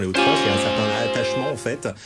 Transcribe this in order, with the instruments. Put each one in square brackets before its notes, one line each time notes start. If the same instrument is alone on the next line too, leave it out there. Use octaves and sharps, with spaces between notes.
[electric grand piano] C#4 F4 G4 [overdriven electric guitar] C5 G#5